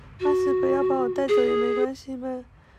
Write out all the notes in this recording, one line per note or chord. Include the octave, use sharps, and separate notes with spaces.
F#4
G#4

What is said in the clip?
八死鬼要把我带走也没关系吗？